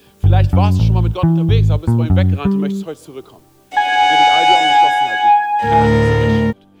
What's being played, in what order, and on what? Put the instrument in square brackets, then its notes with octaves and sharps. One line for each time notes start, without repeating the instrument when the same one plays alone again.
[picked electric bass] G1
F#2
A1
E3
G#1
A#2
F#2
G3
[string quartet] F#5 [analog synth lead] G#5
[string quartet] D2 A2 A#4